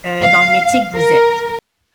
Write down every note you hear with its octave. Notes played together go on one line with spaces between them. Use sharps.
F5
A#4